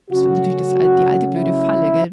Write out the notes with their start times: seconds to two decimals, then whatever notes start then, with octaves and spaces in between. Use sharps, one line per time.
0.10 C#3 F#3 A3 C#4 F#4
1.35 E4